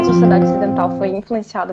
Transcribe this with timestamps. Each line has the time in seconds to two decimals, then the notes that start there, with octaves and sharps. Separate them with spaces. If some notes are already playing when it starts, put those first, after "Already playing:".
Already playing: C4 F4
0.09 F3
0.25 C4
0.42 C4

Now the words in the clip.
a sociedade ocidental foi influenciada